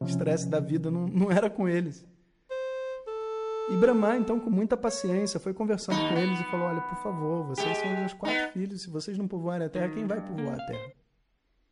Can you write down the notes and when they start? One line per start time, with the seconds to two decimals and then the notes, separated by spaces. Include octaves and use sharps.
0.01 C3 F3 C#4
2.51 C5
3.08 A4
4.86 C#5
5.90 D#2 D#4
6.16 B3
7.58 G#3 G4
8.25 B3 D#4
9.76 D#3
10.09 G2
10.38 A#3
10.59 F5
10.73 C5